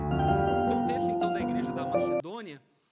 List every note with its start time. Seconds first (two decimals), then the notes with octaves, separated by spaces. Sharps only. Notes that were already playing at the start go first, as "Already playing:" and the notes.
Already playing: D2
0.11 F2 F5
0.19 G5
0.28 G3 F5
0.47 G1 F5
0.67 G1
0.84 F3
1.02 F3
1.21 F3 F5
1.39 G1
1.57 C3
1.76 C4
1.93 F3 D5